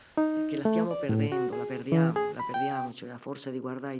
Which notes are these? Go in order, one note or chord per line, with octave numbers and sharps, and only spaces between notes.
D#4
A3
D5
A2
F#4
G#4
E3
G#4
B5
G5